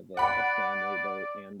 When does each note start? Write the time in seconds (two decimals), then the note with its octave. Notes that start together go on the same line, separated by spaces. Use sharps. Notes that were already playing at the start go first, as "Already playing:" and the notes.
0.17 D5 F#5 B5